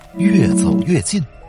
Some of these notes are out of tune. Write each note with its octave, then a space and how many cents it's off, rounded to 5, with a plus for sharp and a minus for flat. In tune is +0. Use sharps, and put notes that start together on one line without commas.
F#3 +20 A3 +5 E4 +0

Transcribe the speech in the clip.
越走越近。